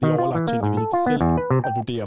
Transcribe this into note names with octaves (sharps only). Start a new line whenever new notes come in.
D#3
F4
E3
A#3
G#2
A4
F4
B3
E2
B4
C3
G5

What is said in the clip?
det er overlagt til individet selv at vurdere,